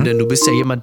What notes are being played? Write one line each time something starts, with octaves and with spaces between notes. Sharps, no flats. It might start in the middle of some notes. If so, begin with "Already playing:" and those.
Already playing: F4
A#4
D#4 C6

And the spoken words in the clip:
mhm. denn du bist ja jemand,